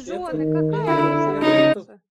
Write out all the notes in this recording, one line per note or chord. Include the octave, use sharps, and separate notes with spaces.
D#3
D3 E4
C#3 D#4